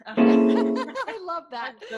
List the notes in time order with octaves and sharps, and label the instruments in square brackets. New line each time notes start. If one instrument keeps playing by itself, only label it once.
[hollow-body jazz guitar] A#3 C4 C#4 E4 G#4 A4